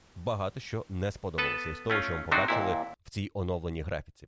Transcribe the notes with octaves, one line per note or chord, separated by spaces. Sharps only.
B3 A4 B4 A5
A3 C#4 F4
C3 F#3 D4 D#4 F#4
D#2 A#2 E4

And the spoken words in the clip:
багато що не сподобалося із того, що ми побачили в цій оновленій графіці.